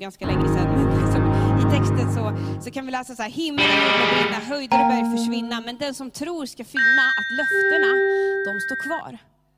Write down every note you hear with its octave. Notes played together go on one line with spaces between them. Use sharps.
F#1 G#2 D#3
G3 G#3
A#3 G5 A#5
G6 A#6
G4